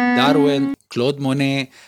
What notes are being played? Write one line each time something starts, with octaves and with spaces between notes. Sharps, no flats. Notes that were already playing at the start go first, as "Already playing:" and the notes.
Already playing: B3
C#4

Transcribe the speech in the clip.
داروين كلود موني